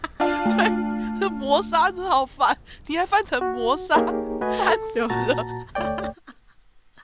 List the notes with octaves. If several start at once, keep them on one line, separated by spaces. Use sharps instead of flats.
D4 F4
A3
F#4
A#3 D#4 G4 G#4 A#4 C#5
A3 F#4 B4 D#5 G#5
A4
A#2 F#4 A5 A#5 A6
D2 A3 C#5 D5 G5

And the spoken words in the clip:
对。这 磨砂真好烦，你还翻成磨砂，烦死了。